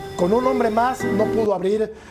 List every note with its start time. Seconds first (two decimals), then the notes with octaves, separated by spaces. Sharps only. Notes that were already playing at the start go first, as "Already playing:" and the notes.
Already playing: F#1 E2 G4
0.43 G#4
1.00 A#2 G3 B3 D#4 G4
1.19 G4